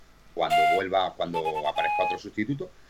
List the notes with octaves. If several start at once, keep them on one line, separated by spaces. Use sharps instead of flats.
F5
A5
G#5
A5
A5
G#5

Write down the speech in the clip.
cuando vuelva, cuando aparezca otro sustituto,